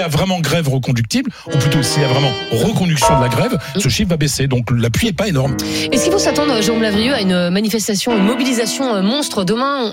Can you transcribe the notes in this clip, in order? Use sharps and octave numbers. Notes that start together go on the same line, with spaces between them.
E3 C#4 B4
D#3 G4
E2
A#4 C#5 E5
D2
E2 G#2 D#3
C5 D5
D#5 A5
E2 G#2
B3 D4 E4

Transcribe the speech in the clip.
a vraiment grève reconductible, ou plutôt s'il y a vraiment reconduction de la grève, ce chiffre va baisser. Donc l'appui est pas énorme. Est-ce qu'il faut s'attendre, Jérôme Lavrieux, à une manifestation, une mobilisation euh, monstre demain?